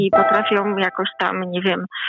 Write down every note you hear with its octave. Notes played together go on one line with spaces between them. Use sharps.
E5 G5